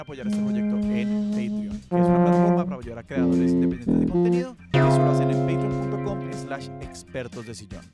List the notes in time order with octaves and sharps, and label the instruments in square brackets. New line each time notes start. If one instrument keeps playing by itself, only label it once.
[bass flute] G#3
[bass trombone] F3 [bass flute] F#3
[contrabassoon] F2
E1
F3
[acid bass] C#3 [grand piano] C4 F4 E5